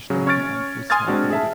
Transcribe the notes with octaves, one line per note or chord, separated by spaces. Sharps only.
C#3 F#3
C#4 C#5 C#6 F6 A6 D7
G#5 C6 D#6 F6 G#6 A6
G#3 C4 D4 F#4
G#4 E5 A5